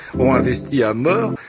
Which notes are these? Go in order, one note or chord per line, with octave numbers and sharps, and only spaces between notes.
E2 D3 G3 C4 E4
C3 F3 A3 E4